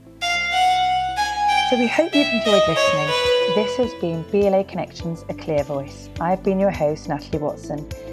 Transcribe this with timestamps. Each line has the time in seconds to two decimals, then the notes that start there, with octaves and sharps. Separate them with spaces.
0.22 F5
0.53 F#5
1.17 G#5
1.49 G5
2.13 E5
2.45 D#5
2.76 C#5
3.08 B4